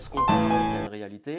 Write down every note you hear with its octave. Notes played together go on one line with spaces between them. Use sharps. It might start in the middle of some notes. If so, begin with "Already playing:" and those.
C6
A2 E3 A5
G#5